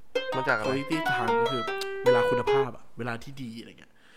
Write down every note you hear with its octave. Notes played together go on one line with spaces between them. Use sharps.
C5
D#4
F6
C5
E4
F#4
A#3
E5
G4
B4
G#4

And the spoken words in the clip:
มันจากอะไร quality time ก็คือ เวลาคุณภาพอะเวลาที่ดีอะไรเงี้ย